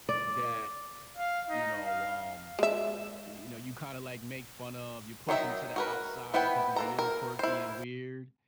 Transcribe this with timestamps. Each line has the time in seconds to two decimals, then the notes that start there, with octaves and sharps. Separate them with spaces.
0.09 D5
1.18 F5
1.50 D#4
1.86 F5
2.59 G#3 E5
5.29 D#3 F#3 D#4 E5
5.76 F#4 A#4 B4
6.34 B3 E4 B4 F#5 G5
6.76 A#3 A4 A#5
6.99 A#4
7.39 E4 C5